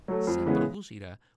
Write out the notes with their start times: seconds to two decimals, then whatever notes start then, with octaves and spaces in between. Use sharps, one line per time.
0.08 F#3 A3
0.27 F2
0.46 C#3 E3 G#3 B3